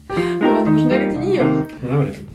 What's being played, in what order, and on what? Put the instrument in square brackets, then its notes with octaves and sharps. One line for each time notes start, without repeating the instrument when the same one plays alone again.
[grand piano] G4
[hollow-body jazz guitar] F3 [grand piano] F4
[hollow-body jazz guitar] G#3 D#4 G4 A#4 [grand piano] F4
[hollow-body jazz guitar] D#3 [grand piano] D#4
[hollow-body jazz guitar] G3 A#3 F4
C2
C3 D#3 A#3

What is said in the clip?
Ну, возможно, ради нее. Ну, вряд ли.